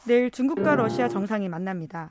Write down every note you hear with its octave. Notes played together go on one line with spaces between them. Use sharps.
G3
C3
D3
A#2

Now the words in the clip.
내일 중국과 러시아 정상이 만납니다.